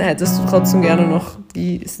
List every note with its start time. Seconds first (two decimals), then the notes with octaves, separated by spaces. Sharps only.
0.24 B2 F#3 C#4
0.53 B2 F#3 C#4
0.83 F#3 C#4 A4 C#5